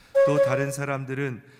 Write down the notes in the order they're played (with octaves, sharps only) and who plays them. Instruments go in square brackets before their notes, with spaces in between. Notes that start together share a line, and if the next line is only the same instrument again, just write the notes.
[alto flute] C#5
C#5